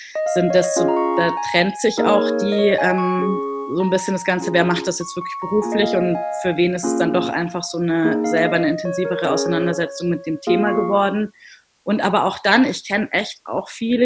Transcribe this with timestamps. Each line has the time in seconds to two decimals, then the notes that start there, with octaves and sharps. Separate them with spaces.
0.15 D#5
0.26 F5
0.36 D#5
0.50 C#5
0.64 D#5
0.76 C#4 F4 G#4 F5
0.88 A#5
0.97 C#6
1.17 A#5
1.37 G#5
1.98 A#3 D#4 G#4 A#4
2.08 C#5
2.18 A#4
2.52 D#5
2.58 C#5
2.78 G#5
2.98 C#6
3.19 C#4 G#4
3.80 A#5
4.40 C#4 F4 G#4
5.01 C#6
5.21 C#6
5.42 A#5
5.62 A#3 F4 G#4 G#5
5.72 D#5
5.82 F5
6.02 D#5
6.15 G#5
6.22 F5
6.83 A#3 C#4 F4 G#4
8.04 A#3 D#4 G#4
8.24 F5
8.45 D#5
8.85 C#5
9.05 A#4
9.25 C#4 G#4 C#5
10.47 A#3 F4 G#4 F5
10.67 C#6